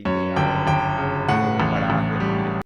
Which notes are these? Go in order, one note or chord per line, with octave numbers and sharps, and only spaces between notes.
F#2 C#5
G1 G5
G1 G5
C#3
A2 F#5
A1
A1
G3